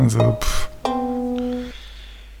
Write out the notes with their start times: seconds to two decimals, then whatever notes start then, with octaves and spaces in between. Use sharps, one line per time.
0.20 D#5
0.85 B3 C4